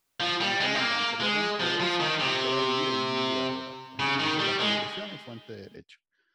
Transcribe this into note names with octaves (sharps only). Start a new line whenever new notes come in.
F3
G3
G#3
C4
A#3
G#3
F3
F3
D#3
C3
C#3
D#3
G3
G#3